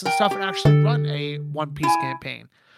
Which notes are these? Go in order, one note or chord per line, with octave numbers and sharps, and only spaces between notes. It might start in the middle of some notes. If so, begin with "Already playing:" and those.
A#4 G5
G4
D3 A4
E4 G#5